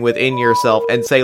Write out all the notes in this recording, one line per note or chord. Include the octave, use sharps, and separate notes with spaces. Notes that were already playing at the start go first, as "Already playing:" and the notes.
D5
B5
A#4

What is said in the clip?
within yourself and say